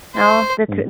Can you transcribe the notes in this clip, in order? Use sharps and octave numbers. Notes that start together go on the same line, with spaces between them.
C5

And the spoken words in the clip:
Ja, det, tr- Mm.